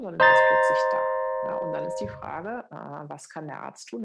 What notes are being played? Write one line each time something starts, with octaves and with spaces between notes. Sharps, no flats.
C5 D#5 A#5 C6 A6